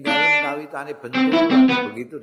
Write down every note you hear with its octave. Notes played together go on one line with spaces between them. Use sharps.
D4
C4
E4
C4
B3